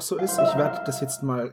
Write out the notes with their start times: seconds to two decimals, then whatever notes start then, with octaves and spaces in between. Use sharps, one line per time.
0.19 F5
0.29 C5
0.38 E5
0.48 A#5
0.58 F5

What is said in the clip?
so ist. Ich werde das jetzt mal